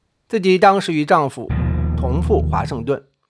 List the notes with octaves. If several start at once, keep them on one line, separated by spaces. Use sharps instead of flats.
D#1 D#2 B2 F3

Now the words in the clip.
自己当时与丈夫同赴华盛顿，